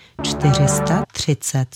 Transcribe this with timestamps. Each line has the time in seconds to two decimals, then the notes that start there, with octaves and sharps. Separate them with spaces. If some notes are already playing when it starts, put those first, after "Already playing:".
0.19 D2
0.42 G3
0.66 D3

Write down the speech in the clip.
430,